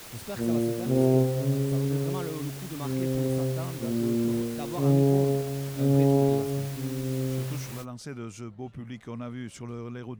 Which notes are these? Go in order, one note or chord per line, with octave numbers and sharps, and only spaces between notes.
A#2
C3
C#3
C3
A#2
C#3
C#3
C3